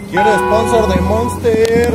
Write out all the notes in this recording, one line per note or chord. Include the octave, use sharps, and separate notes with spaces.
F#4 B4 G#5 F#6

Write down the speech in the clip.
Quiero sponsor de Monster.